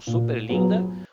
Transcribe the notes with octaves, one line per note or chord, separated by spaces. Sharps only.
A#2
F#3 B3 F4 G#4